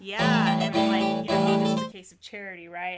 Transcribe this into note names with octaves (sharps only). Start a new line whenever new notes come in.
A2 E3 G3 G5
A5
G5
E5
A2 E3 G3 G5
G4
A2 E3 G3 E4
G4
A4
C5